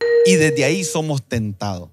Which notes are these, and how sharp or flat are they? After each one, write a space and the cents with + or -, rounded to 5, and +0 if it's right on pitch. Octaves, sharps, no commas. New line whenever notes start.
A#4 +15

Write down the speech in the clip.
y desde ahí somos tentados.